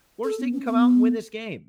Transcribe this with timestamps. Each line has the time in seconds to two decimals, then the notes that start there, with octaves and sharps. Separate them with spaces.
0.23 A4
0.38 B3
0.53 C#4
0.67 B3